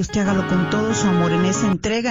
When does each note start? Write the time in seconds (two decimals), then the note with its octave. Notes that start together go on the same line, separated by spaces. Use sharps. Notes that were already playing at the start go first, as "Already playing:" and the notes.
0.09 G#4
0.25 G#2 D#3 A#3 C#4 F#4
0.90 A#2 G#3 D#4 G#4
1.54 C#3 A#3 C#4 D#5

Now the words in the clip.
usted hágalo con todo su amor en esa entrega,